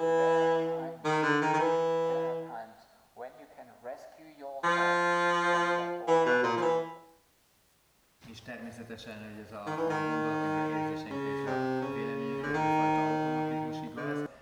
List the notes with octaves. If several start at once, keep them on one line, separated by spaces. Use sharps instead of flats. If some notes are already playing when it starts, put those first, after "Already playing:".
Already playing: E3
D#3
D3
D#3
D#3
E3
F3
E3
B2
A#2
F3
E3
D#3
E3
D#3
C#3
C3
C#3
D3
D#3
D3